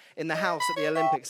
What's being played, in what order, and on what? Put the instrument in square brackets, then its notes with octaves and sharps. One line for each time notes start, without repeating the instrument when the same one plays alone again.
[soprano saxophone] D#5
B5
C#5
[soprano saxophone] E5 [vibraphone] G5 C#6